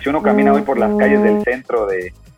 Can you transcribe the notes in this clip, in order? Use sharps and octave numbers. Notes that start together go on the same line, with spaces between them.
G#3
G#3